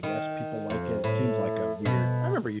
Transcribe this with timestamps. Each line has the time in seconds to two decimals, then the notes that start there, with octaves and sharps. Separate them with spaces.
0.03 D#3
0.70 F2
1.04 A2
1.85 B2